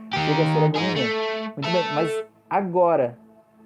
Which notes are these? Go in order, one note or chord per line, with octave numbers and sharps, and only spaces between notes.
D#3 G4
D#4 G#4
A3
A4 E5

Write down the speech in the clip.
Chega a ser agonizante. Muito bem, mas agora,